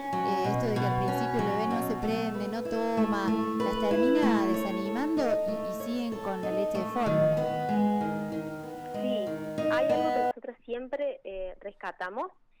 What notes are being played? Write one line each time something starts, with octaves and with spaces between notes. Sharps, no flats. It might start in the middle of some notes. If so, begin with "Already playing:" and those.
Already playing: C#4
F#3
B2
B2
C#4
F#3
B2
A3
B4
E4
A3
A3
B4
E4
A3
C#5
A4
D#4
A3
C#5
A4
D#4
A3
D#3
B3
G#3
D#3
D#3
B3
G#3
D#3
D#4
B3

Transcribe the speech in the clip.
eh, esto de que al principio el bebé no se prende, no toma, las termina desanimando y, y siguen con la leche de fórmula. Sí, hay algo que nosotros siempre eh, rescatamos